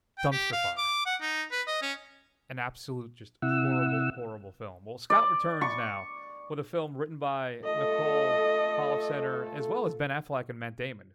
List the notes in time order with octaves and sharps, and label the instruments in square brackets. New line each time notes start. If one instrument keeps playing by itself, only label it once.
[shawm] G5
G4
F5
D6
F#5
D#4
B4
D#5
C#4
[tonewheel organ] C3 E4 F#5 E6
[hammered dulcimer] D5
C#6
[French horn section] A3 F4 A4 [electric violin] D#5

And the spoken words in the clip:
dumpster fire. An absolute, just horrible, horrible film. Well, Scott returns now with a film written by Nicole Holofcener, as well as Ben Affleck and Matt Damon,